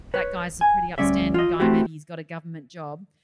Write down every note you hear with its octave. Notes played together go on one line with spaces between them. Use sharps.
B4 C#5
G#5
D2 G3 C#4 D5 E5
F4 D#5
A3 C4 E4 F#4 G4